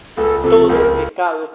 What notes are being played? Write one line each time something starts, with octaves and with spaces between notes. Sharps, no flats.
C#2 A4
C3 F3 A4
C#2 A#4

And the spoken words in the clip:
todo pecado